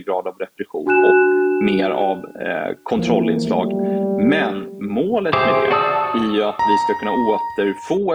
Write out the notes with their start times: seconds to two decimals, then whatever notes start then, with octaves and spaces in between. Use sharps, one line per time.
0.86 D4 F#4 G#5 F#6 E7
2.97 E3 F3 A#3
3.45 F#3 G3 A3
5.33 G4 G#4 C5 E5 D6
5.71 F#4 D5 A5 D#6 E6
6.59 A#5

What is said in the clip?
grad av repression och mer av eh, kontrollinslag. Men målet med det är ju att vi ska kunna återfå